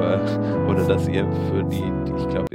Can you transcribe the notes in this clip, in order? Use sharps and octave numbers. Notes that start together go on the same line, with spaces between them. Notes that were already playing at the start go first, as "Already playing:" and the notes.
Already playing: A2 G#3 B3 D4 D5
F#2 C#3 E3 B3 B4
A4
D2 C#3 F#3 B3 E4 B4
B4